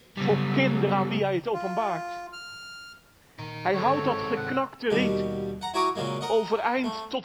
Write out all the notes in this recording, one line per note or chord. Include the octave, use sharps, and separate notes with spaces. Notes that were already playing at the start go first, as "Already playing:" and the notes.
C#3 F#3 G3 B3
F4
F6
A#2 D#4 A#4
D3 G#3 C4 A4 C#5
C3 F#5
D#2 B2 G3
F#5 A#5
E4 F#4 C#5 A#5 D6 D#6
A#2 C#3 F#3 G#3 A#3
A#4 D#5 F#5
A3